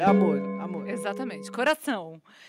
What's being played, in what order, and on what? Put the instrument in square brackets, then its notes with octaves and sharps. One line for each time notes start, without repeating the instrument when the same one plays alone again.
[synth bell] G3 G#4 B4 C6 C#7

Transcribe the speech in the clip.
amor. Amor. Exatamente. Coração.